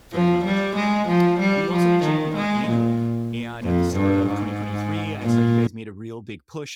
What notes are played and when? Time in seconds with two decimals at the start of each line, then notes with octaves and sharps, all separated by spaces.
0.13 F3
0.45 G3
0.76 G#3
1.08 F3
1.40 G3
1.71 F3
2.03 D#3
2.35 G#3
2.68 A#2
3.63 F2
3.94 G2
4.27 G#2
5.22 A#2